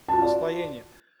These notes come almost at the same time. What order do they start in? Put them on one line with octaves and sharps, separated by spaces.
A5 F#4 F4 D5